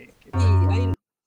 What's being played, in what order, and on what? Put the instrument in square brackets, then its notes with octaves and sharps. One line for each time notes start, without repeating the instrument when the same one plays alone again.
[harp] F#2